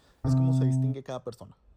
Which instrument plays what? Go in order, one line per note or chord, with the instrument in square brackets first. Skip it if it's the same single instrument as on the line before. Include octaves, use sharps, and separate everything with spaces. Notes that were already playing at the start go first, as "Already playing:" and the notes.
[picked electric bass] C3